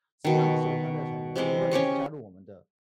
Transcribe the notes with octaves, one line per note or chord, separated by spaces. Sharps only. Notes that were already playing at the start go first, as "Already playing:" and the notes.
B2 D#3
C3 E3 G#3 D#5
C#4 G4 C#5 D#5